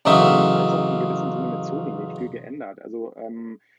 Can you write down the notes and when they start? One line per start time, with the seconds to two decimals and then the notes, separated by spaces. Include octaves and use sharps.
0.05 A1 C#3 F#3 D#4 E5